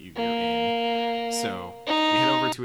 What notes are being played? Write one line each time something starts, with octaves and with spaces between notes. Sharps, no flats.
A#3
D#4